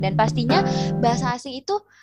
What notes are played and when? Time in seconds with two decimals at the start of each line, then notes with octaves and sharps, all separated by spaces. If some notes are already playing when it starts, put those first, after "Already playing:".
Already playing: D#2 D3 F3
0.49 F2 D#3 G3 C4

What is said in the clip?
Dan pastinya bahasa asing itu